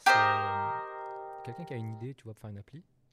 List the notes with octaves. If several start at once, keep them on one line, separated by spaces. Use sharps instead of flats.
G4 A#4 C5 D#5